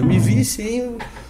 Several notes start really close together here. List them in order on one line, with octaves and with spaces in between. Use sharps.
B3 C3 G#3 A2